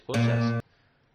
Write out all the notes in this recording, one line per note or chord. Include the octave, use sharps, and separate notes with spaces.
A#2